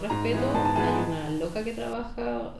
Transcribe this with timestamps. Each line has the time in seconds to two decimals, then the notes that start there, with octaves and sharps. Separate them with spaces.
0.10 G#2 A#5
0.32 E3 G#3 B3
0.54 G#2 A5
0.65 A5
0.75 E3 G#3 B3 A5
0.87 G#5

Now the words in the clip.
respeto, hay una loca que trabaja,